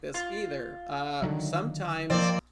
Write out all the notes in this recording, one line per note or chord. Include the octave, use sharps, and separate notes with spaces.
F4 C7
D3 D#3 F#3
F3 A#3 C4 D5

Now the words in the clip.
this either. Uh, sometimes